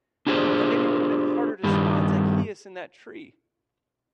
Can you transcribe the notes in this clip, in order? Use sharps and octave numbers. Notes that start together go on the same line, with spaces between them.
D4 F4 G4 G#4 C5
G2 D#3 G3